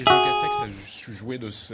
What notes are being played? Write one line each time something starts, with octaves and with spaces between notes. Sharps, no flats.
F#4 G#4 E5